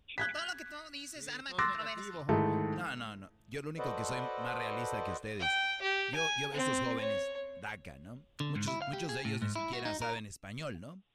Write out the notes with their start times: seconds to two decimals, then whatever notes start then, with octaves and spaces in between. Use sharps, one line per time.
0.18 F#6 G#6 B6
1.58 C6 D6 E6 F#6 A6 A#6
2.29 G#2 D#3 A3 E4
3.78 F#4 A4 B4 C5 D5 D#5
5.40 G5
5.82 G4
6.15 G#5
6.54 C4
7.00 C#5
8.40 D3
8.55 G#2
8.68 E4
8.82 F5
8.93 G4
9.09 G#4
9.25 A2
9.42 G#2
9.56 E4
9.73 F#4
9.85 D#4
10.02 A#4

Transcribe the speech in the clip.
No, todo lo que tú dices arma controversia. No, no, no. Yo lo único que soy más realista que ustedes. Yo, yo veo estos jóvenes DACA, ¿no? Muchos, muchos de ellos ni siquiera saben español, ¿no?